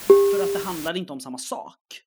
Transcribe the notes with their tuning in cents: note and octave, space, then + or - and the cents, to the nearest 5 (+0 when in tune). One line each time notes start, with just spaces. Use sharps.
G4 +30